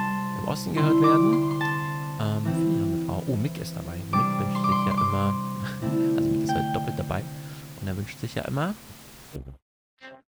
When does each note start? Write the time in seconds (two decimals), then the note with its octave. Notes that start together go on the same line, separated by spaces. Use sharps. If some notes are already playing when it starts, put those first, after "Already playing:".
Already playing: C3 G3 E4 A5 C6
0.76 D3 C4 E4 C6
1.04 D6
1.33 C6
1.51 C6
1.61 A5
2.45 E3 C4 E4
4.13 C3 G3 D4 D6
4.55 C6
4.64 D6
4.72 C6
4.91 C6
4.97 D6
5.82 D3 A3 C4 E4
6.49 G5